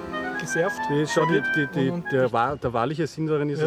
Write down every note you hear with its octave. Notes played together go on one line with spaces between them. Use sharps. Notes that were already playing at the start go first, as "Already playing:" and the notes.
Already playing: F3 G#3 C4 E4 G4
D#5
F#5
G#5
E3 G#3 B3 D4 F4 G5
G#5
G#5
A5
A#5
B5
G5
G5
F#3 A3 C4 F4
G#5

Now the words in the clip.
Die, schau, die, serviert die, die, und, und der, der wahrliche Sinn darin ist, Ja.